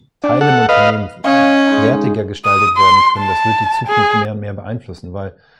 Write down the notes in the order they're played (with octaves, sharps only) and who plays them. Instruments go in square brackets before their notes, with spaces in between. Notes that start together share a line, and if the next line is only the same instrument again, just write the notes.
[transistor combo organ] D4
A4 F#5
B4 D#5 F5
[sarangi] C#4 [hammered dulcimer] D#5 F5 C#6
[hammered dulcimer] G#3 D#4
[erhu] D#6
C6
A5
G#4